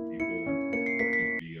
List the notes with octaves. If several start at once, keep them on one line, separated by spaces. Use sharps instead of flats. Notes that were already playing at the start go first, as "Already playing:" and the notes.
Already playing: A#3 E4
E4 C#7
C#4
A#3 C#7
C7
A#3 B6
B6